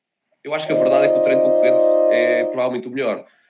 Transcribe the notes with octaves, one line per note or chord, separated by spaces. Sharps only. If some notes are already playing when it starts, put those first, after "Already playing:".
D#4 F4 C5 D5 D#5